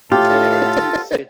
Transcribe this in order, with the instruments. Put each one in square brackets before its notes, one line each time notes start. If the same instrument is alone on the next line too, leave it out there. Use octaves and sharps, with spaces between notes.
[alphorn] A2 [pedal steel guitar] F4 [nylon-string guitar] G4 [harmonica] A4